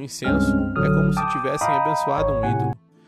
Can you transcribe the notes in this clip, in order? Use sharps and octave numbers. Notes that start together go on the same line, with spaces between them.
C2 G2 G#3 C4 C#4 F6
A1 D3 F#3 D#6 F6
G5 A5 D6 D#6
D#5 F5 G5 A#5 B5 D#6
G#1 C#5
A2 C3 F#5 G#5